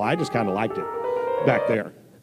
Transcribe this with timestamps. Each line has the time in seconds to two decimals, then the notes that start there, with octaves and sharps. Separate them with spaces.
0.03 G#4
0.19 G4
0.34 G4
0.48 G4
0.59 G4
0.70 A4
0.82 A#4
0.94 A#4
1.04 B4
1.16 A#4
1.27 C5
1.38 C#5
1.49 D5
1.53 D#5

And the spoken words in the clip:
I just kind of liked it back there.